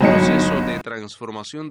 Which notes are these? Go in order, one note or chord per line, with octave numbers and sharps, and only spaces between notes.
G1 F#3 D#4 C#7